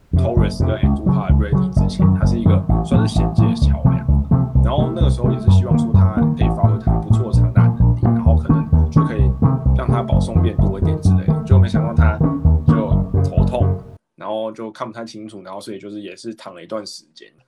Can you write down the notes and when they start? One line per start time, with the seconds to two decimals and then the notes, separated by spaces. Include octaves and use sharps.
0.13 F2 C3
0.36 F#1
0.60 F2 C3
0.83 C#2
1.06 C#3 F#3
1.29 C#2
1.52 C#3 F#3
1.76 F#1
1.99 F#2 D#3 F#3
2.22 F#1
2.45 F#2 D#3 F#3
2.69 A1
2.92 A2 F3 A#3
3.15 A1
3.38 A2 F3 A#3
3.61 C#2
3.85 C3 F3 A3
4.08 C#2
4.31 C3 F3 A3
4.55 C2
4.78 C3 F#3 A3
5.00 C2
5.24 C3 F#3 A3
5.47 F#2
5.71 D#3 A#3
5.94 F#2
6.17 D#3 A#3
6.41 A1
6.63 A2 A3
6.86 A1
7.10 A2 A3
7.33 A#1
7.57 A#2 F3 A#3
7.80 A#1
8.03 A#2 F3 A#3
8.26 D#2
8.49 D#3 A3 C#4
8.72 D#2
8.96 D#3 A3 C#4
9.19 C2
9.42 C3 D#3 A3
9.65 C2
9.88 C3 D#3 A3
10.12 F#1
10.35 F2 D#3
10.58 F#1
10.82 F2 D#3
11.05 F#2
11.28 D#3 A3
11.51 F#2
11.74 D#3 A3
11.98 D#2
12.21 D#3 A#3 C#4
12.44 D#2
12.68 D#3 A#3 C#4
12.91 F#1
13.14 F#2 C#3
13.37 F#1
13.60 F#2 C#3